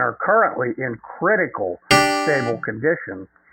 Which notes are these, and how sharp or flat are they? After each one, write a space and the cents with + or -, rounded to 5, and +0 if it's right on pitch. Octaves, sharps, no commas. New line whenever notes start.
D4 +0 G4 +0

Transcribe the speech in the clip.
are currently in critical stable condition